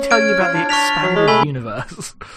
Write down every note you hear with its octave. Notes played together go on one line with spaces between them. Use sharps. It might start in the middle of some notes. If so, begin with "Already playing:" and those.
Already playing: C#4
F6 G#6 D7
F4
C#4
D4
D4 C#6 F6 B6 F7
F#3
G#3
A3 G#5 B5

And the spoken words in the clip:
tell you about the expanded universe.